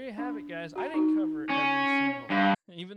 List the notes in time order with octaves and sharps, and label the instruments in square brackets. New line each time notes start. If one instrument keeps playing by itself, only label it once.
[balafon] D4
F#4 A#5
D#4 F#4
[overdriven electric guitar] C#4
[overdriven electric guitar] G2 [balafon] D4 F5